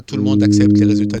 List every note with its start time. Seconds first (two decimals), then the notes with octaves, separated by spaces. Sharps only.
0.11 G#2